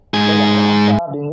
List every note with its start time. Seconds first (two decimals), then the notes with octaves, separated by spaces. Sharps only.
0.14 G#2 G#4